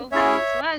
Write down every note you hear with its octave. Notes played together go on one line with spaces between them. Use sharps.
C#4 E4 G#4 C#5 E5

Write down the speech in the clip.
ouvi isso. Ah,